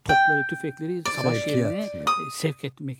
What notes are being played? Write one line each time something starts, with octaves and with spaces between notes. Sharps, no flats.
G5
D5
D#6